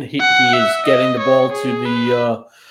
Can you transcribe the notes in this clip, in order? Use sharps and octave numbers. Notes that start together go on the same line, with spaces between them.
F#5
E5
D#5
C#5
G#4
B4